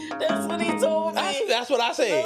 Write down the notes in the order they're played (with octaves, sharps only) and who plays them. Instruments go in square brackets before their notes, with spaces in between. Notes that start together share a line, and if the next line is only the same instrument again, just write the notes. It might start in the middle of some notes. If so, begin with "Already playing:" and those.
Already playing: [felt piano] D#4
[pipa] C#3
[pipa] C#3 [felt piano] G#3
[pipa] C#3
[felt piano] A3
[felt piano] G#3 [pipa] D#4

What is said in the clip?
That's what he told me. That's, that's what I said.